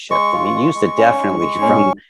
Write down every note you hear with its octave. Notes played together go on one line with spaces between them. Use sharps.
G#3 C#6
F4
G#3
G#3
C#4
G#3
G#3
C#4